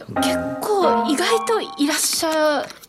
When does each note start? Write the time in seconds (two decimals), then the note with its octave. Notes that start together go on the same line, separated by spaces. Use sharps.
0.16 C4 C#4 C5 D#5 D#6 F6
0.82 A3 A#3 A#4 A#5 C6 E6
1.28 G5 C#6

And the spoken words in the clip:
結構、意外といらっしゃ